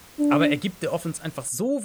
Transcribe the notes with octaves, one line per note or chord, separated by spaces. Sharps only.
D4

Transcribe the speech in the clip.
Aber er gibt der Offense einfach so